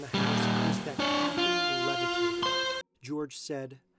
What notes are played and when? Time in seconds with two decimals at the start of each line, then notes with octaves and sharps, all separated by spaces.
0.14 A#2 G3
0.99 D4 C#5
1.38 F4
2.43 C5 C6